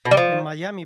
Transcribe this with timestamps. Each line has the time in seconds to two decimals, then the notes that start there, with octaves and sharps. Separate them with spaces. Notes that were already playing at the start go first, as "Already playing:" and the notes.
0.05 B2
0.11 G3
0.17 F3